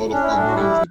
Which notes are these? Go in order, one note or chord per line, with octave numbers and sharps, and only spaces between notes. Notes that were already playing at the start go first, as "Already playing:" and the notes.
C#4 D4
E4
A2 D4
F#4
G3 E4